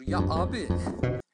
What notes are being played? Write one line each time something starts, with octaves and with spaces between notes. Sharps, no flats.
G2
F2
F2
F2
B2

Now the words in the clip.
Ya abi